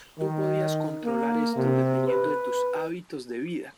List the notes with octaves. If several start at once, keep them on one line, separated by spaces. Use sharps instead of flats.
D#3
A#3
C3
B4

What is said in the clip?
Tú podías controlar esto dependiendo de tus hábitos de vida.